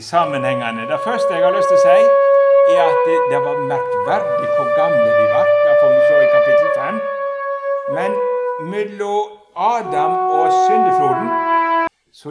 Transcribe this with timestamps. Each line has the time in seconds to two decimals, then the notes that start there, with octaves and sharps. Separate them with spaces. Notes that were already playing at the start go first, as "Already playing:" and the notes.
0.20 C#5
1.49 C#5
2.77 B4
4.06 D5
5.34 D5
6.63 C#5
7.92 B4
9.84 F#4
11.13 E4